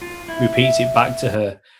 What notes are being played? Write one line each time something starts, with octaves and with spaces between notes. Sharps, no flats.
F4
E4
E5